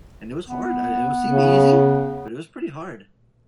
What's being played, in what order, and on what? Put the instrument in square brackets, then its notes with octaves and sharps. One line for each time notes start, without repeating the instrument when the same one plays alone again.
[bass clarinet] B3
[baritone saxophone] C#3